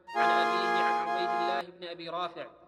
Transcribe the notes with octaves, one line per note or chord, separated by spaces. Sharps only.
A#5
A#3 F4 G#4 G#5 C6
G#5 C6
A#3 F4 G#4 G#5 C6
G#5 C6